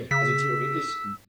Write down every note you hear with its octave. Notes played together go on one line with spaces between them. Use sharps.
C#3 E6 B6